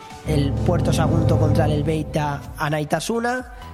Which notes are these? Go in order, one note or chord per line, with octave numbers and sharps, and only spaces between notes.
G1 C#2 A2 C4